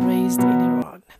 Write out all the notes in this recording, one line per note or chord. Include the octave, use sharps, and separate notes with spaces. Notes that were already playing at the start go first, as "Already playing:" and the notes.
Already playing: B2 F#3 B3
B2 F#3 B3